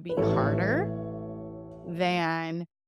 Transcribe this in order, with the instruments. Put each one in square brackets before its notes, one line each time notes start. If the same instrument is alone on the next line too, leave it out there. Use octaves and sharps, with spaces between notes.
[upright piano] B4
A1 A2 E3 A4 C#5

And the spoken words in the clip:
be harder than